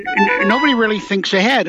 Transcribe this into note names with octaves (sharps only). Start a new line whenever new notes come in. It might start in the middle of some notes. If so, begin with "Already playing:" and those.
F#5
A5
B4
C#5
B5